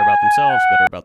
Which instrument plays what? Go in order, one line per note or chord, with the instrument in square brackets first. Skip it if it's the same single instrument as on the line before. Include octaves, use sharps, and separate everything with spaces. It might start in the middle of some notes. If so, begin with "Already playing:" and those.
Already playing: [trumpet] G#5
F#5